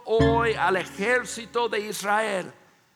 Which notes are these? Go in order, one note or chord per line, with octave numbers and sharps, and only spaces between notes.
D#2 C#3 C#4 C6 G#6 A6